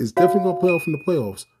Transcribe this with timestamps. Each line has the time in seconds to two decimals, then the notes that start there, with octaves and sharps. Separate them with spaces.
0.17 F#4 C#5 F5
0.69 D#7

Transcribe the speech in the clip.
It's definitely gonna play off in the playoffs.